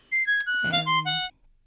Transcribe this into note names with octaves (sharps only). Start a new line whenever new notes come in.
C7
G#6
F#6
F5
C6
F#5